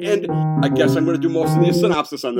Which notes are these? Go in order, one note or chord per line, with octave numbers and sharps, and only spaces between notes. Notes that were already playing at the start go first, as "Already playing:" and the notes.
Already playing: F3
D#3
C#3
C3
C#3
D#3
F3
F3